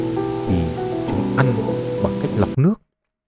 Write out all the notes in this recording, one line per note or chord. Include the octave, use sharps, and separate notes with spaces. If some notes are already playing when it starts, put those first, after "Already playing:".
Already playing: B1 A2 E3 A4
G4
B1 A2 E3
F#4
E4
B1 B2 C#4
G3
B3
B3
A3
B1 A2 E3 B3
B3
G3
F#1 E3